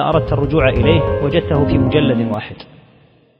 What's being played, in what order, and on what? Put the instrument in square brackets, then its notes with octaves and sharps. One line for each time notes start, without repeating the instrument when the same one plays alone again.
[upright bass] A#2 [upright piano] G#4 C5
[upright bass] A#2
C3
[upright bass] A#2 [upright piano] G#4 C5
[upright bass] G#2
[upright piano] A#4 C#5
[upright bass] F2
[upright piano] C#5
[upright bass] G2 [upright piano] G#4 C5
[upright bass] F2
[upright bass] G2 [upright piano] C4 D#4
[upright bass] G#2 [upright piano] C#4 F4
[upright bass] A#2 [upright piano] C4 D#4
[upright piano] A#3 C#4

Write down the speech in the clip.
أردت الرجوع إليه وجدته في مجلد واحد.